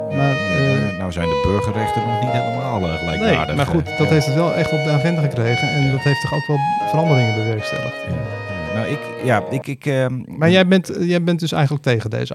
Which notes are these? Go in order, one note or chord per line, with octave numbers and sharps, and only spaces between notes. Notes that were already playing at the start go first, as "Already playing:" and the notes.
Already playing: D#3 B3 C#4 D#4
D#5
B4
A#3
B2 B3 G#4
G#2 G#3
G#3
F#2 F#3 F5
F2 F3
D#3 F#5
D#3 F#5
F3
D#3
F3
D#3
F3 F#5
D#3
F3
D#3
D#3
F2 F3
F#5
A#5
G#5
G#2 G#3
A#2 A#3 F#5
B2 B3
C#3 C#4 D#5
C#3 C#4
B2 B3 D#5
A#3
B2 B3
A#2 A#3
B2 B3
A#2 A#3
G#2 G#3
F#3
F3